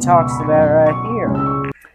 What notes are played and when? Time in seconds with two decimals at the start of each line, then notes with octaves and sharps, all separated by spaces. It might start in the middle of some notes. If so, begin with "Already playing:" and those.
Already playing: C#2 B2 B3
0.12 E6
0.22 C#6
0.31 B5
0.40 C#6
0.49 B2 F#3 C#4
0.86 C#6
1.06 C#6
1.24 C#2 C#3 G#3 C#4
1.35 E6
1.46 C#6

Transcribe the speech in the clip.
talks about right here.